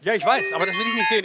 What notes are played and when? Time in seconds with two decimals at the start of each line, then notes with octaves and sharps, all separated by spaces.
0.21 F5
0.36 G4 A#6 D#7
0.60 A6 C7
0.73 C#6 G7
0.85 A#6 C#7 F7
0.98 A5 G#6 D#7